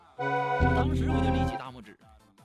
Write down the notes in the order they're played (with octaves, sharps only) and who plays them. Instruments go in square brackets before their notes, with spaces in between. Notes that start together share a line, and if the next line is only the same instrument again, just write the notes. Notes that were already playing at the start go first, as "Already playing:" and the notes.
[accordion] C#3 B4 F#5
[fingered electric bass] E1 E2 C3
[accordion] C#3 C4 G5